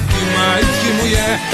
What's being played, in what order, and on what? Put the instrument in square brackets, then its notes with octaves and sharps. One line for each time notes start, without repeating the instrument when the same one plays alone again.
[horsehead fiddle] C#5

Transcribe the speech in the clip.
demais de mulher.